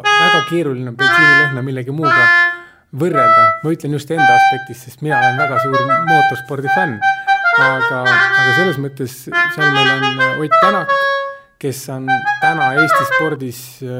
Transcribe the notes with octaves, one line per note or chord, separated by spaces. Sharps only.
G#4
G4
F4
E4
F4
E5
G5
G#5
G5
F5
E5
C#5
E5
G5
G5
G#5
G5
G5
F5
A#4
C5
A#4
G4
F4
G4
G4
F4
G4
G#4
G4
G#4
C5
E5
C#5
C#5
G5
G#5
G5
G5
F5
E5
C#5
C5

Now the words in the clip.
väga keeruline on bensiinilõhna millegi muuga võrrelda. ma ütlen just enda aspektist, sest mina olen väga suur mootorspordi fänn. aga, aga selles mõttes seal meil on Ott Tänak, kes on täna Eesti spordis,